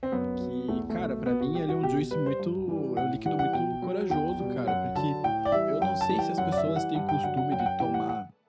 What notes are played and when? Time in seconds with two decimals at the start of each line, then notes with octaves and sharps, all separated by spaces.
0.03 C4
0.12 F#2 B3
0.40 F#3
0.68 E2 A3
0.90 A3
0.98 B2 F#3
1.26 B2 B3
1.40 F#4
1.54 G3 G4
1.69 F#4
1.82 B2 G4
2.11 G3 B4
2.26 C5
2.39 G2
2.68 E3 G3
2.96 A2 F#5
3.26 E3 G3 F#5
3.39 F#5
3.53 B2 G5
3.82 F#3
4.10 E2 G5
4.39 B2 G3
4.67 F#2 F#5
4.95 D3 F#3 A5
5.24 A2 G5
5.45 D5
5.52 E3 G3 E5
5.81 F#2 G5
6.01 A5
6.09 E3 G3
6.19 G5
6.38 F#2 F#5
6.52 D5
6.57 E5
6.67 E3 G3
6.76 F#5
6.95 G2 F#5
7.09 G5
7.23 D3 F#3 F#5
7.37 F#5
7.52 F#2 G5
7.59 F#5
7.66 G5
7.80 E3 G3 G5
7.94 F#5
8.09 F#5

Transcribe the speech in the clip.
Que, cara, para mim ele é um juice muito. É um líquido muito corajoso, cara. Porque eu não sei se as pessoas têm costume de tomar